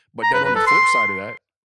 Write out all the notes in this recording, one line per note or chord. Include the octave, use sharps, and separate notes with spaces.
A#5
B4
B4
A4
C6